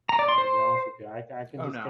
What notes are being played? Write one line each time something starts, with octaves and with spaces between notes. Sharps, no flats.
A#5
D5
C6
C5